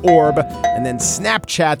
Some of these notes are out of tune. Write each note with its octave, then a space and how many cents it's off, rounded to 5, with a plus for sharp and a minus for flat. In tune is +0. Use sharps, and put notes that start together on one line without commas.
F5 +10
F5 -10